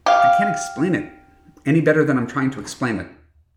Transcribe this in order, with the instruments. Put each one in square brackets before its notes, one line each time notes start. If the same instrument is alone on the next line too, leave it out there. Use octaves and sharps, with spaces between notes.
[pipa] G4 F5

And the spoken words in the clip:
I can't explain it any better than I'm trying to explain it.